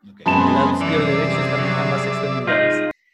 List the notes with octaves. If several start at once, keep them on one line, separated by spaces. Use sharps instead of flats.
F#2 G#3 B3 C4 A5 E7
C3 E3 G3 G#4 D5 E5
F#3
G#3 D#4 F4 F6 G6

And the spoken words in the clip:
del lado izquierdo y derecho están ambas extremidades.